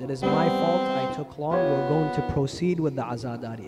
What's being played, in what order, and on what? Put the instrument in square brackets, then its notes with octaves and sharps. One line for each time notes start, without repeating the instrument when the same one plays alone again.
[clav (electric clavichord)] G3 B3 [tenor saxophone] C4
[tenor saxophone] B3 [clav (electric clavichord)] F4 G4 C#5